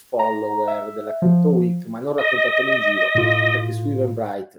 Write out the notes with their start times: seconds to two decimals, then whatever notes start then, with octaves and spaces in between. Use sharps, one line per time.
0.19 A#5
0.68 E5
1.22 F3
2.18 D#5
3.15 A2 F4